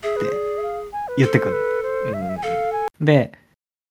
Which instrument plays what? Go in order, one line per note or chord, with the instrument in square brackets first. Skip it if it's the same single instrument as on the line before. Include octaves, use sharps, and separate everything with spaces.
[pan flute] G#4 [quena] E5
[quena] B4
C5
D5
E5
F5
G#5
B4
[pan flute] A4 [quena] C5
[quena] B4
C5
E5
F5
E5
G#5
[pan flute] A4 [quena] F5
[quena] G#5